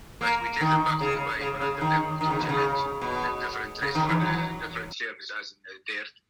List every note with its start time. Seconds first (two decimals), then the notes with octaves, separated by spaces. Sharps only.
0.21 A#3
0.61 D#3
1.01 C#3
1.41 C#3
1.61 C#3
1.81 D#3
2.21 D#3
2.30 C#3
2.39 B2
2.49 C#3
3.01 B2
3.82 C#3
3.95 D#3
4.09 E3
4.22 F#3